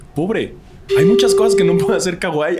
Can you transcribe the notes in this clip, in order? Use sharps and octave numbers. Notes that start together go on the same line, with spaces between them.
G4